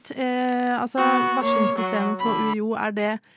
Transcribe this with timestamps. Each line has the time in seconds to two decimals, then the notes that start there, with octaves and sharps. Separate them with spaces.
0.97 B3 F#4
1.41 A#3 C#5
1.76 F#3 F#4
2.19 D3 B5